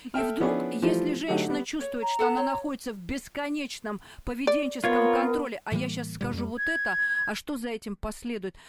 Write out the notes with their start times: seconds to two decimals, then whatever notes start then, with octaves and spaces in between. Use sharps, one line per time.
0.14 A4 E5 G5 F6
0.40 F3 B3 C#4 D4 E4 G#4
0.82 E3 F3 G3 A3 F4
1.28 D3 F#3 A3 D#4 G4 A4
1.48 G3 B3
1.80 C#5
2.02 A#5
2.19 A4 F#5 A5
2.37 C#5
4.47 D5
4.84 B3 F4 A#4 C#5
5.72 A2 E3 G3 A#3
6.21 D2 A#2 G3
6.33 F2 G3
6.58 G#6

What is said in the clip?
И вдруг, если женщина чувствует, что она находится в бесконечном поведенческом контроле, а я сейчас скажу вот это, а что за этим последует?